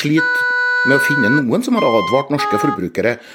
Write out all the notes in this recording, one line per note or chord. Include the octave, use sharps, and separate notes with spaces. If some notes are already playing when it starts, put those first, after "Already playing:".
B4
C6
G#4